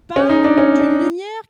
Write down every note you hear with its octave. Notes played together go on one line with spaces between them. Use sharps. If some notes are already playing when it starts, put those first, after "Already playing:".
C#4
D#4
D4
C#4
D4